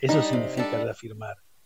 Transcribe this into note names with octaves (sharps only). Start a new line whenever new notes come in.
G3 D4 D#4
C3
G3 D4 A4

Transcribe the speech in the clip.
eso significa reafirmar.